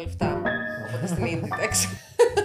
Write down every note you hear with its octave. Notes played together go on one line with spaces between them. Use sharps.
F2
D#1 G2 A#2 E3 F3
A#3 D#5 G#6 A6
G#2 C3
F#5 D6 A6
G2 F#3